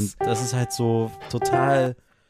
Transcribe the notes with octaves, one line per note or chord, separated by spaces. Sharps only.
G4
G4
F4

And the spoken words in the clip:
Und das ist halt so total,